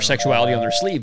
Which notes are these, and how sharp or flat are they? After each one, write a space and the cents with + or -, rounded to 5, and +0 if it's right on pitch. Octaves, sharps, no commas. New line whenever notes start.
D5 +0 F5 +0